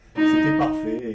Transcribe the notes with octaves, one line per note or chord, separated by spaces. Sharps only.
D#4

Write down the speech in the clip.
C'était parfait.